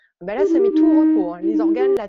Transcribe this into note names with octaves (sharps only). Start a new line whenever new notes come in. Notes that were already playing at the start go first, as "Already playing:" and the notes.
G4
E4
G4
D#4
E4
D#4
E4
G4